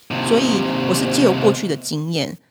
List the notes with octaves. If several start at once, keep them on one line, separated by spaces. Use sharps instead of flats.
D#2 C3